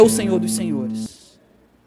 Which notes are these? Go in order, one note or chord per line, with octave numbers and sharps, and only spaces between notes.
A2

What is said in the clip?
o Senhor dos Senhores.